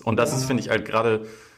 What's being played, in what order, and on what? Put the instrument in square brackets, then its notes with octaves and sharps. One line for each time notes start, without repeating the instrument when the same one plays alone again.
[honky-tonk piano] A#2
D#3
A3
D#3
C3